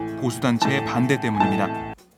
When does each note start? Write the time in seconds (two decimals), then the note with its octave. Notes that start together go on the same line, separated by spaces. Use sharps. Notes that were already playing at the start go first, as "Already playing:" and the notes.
Already playing: A2 E3 G#5
0.61 A2 E3 A5
1.35 G#5
1.40 A2 E3 A5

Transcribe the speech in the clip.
보수단체의 반대 때문입니다.